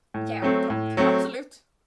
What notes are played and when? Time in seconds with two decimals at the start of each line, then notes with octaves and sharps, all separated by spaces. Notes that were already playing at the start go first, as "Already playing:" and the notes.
0.14 A2
0.42 F#3 A3 C4
0.70 A2
0.97 F#3 A3 C4